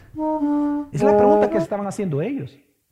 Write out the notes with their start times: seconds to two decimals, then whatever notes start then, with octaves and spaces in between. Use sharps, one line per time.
0.15 D#4
0.39 D4
0.97 G#3
1.49 E4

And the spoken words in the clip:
Es la pregunta que estaban haciendo ellos.